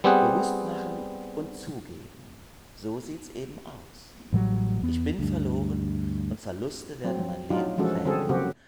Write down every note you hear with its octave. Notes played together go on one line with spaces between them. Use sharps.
G3 B3 C4 G4 G#4 F#5
A1 A2 F#3 G3
E2 B3
D2 G2
F#3 C4
F3
F#3 D4 D#4 F4
E3 F3 G#3 C#4 F#4 A4
D3 G3 C4 F#4 G#4 A4
C#3 F#3 A#3 C4 F#4 G4